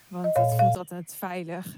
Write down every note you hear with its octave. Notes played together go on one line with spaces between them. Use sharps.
D#5
A#2 C#5 F5
A#2
F5